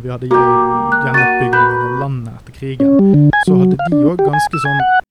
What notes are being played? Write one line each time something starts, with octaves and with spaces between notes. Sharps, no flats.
A#3 F#4 G4
F#6
F#4 A6 D#7
B4 B5 G6
C#4
G3
D3
G#5
F#3
F5
D4
G4
G#5
E6
G#5
F#5